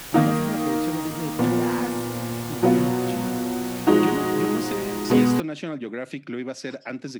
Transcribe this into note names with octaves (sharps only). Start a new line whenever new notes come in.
D#3 A#3 D#4
A#2 F3 B3
B2 F#3 B3 F4
F3 G#3 D#4 F#4
B2 G#3 B3